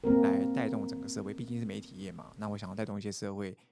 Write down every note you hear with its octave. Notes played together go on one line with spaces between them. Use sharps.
A#3 C4 A#4